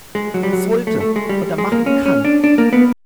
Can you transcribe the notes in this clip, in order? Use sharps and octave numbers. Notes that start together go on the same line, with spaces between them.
G#3
F#3
G3
F#3
A3
A3
G#3
G3
G#3
A#3
C#4
C#4
D4
D4
A#3
B3